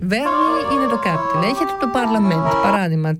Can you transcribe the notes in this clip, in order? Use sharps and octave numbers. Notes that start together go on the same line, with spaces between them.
F4 C#5
D5
C#5
A#3 D5
C#5
D5
A#3 C#5
D5
C#5
F4
E4 C#5
G4
G4
G4
A#4
E4 A4
C#4
E4 A#4